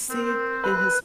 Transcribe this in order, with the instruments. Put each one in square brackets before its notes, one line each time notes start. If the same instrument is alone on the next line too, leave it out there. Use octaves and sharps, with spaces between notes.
[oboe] C4 [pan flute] A#4
[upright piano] B4 [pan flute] F#6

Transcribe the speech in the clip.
seed in his